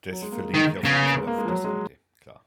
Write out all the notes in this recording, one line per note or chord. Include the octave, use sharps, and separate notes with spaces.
F#3
G#3
A#3
G#3
D#3
C#3 B3
A#3
G#3
A#3
G#3
F3
F#3
G#3